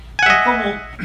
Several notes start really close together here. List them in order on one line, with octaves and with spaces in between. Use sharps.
G#5 F#5 E5 D#5